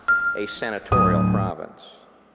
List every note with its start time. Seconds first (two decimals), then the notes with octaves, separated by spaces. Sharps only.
0.08 F6
0.92 A2 F#3 D#6